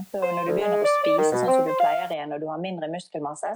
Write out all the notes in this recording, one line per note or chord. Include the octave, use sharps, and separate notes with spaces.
C5
D2
G#3
D5
D5
D#3
B2
C4
C5
F5